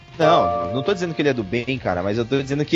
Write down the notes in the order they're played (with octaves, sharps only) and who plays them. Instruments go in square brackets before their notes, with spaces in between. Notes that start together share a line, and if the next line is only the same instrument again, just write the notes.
[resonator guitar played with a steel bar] A#2 D5 [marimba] A4 F5 A#5